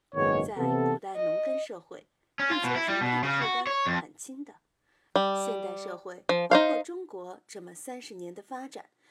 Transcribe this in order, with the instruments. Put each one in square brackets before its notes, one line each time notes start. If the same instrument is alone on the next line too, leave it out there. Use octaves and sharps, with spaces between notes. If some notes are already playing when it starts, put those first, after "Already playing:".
[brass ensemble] F#1 G#2 D#3 G#3 B3 C#5
C3 E3 B3 E4 A4
[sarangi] D#5
[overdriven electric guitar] C#4
F4
B2
E4
G3
B2
C#3
F#4
C#5
F2
[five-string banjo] G3
F3
D#4 C5 F5